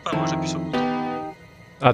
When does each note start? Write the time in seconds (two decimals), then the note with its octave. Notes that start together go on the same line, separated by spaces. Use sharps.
0.12 F2 D#3 E4
0.73 B3 D#4 G4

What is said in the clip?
pas, moi j'appuie sur le bouton. Ah,